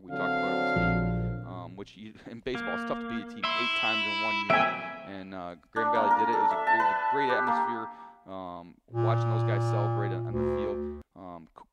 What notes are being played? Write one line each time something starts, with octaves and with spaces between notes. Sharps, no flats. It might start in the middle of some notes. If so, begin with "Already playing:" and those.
D3 F#3 C4 F5
A#1 F3
A#3
E4 E5 C6
F#3 A#3 C4 E5 G5 G#5
D4
A#3
A#4
A4
E5
A5
B4
G4
A#3
A#2
D2